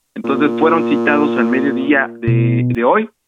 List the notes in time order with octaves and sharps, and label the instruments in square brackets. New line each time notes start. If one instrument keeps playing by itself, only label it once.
[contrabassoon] A#2
[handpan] B2